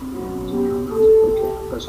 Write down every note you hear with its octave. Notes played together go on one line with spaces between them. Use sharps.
B2 F#3 C#4 F#4
G4
A4
G4